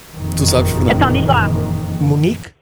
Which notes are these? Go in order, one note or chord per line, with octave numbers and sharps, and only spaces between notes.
F#1 F2 A#2 D#3 E3